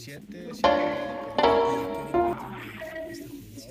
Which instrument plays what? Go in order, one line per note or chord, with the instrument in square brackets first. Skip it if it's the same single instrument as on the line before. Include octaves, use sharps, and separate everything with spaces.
[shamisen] D4 F4 [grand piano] C#5
[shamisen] D4
[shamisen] C#4 E4 [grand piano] A#4
[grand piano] F4